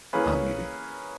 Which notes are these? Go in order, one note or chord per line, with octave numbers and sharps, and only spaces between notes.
E3 A#3 C#4 G#4 B4